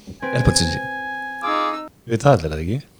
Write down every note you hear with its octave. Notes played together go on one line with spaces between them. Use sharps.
C4 B4 G#5 D7
D#4 F4 G#4 D6 E6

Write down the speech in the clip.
Airpodsins. Við það allir það ekki?